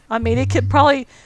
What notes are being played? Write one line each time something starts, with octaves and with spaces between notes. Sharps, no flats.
F2
F#2
A#2
G2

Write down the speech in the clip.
I mean, it could probably